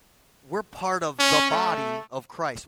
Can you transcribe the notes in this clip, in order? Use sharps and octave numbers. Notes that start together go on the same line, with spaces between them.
C#4
A3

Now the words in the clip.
we're part of the body of Christ?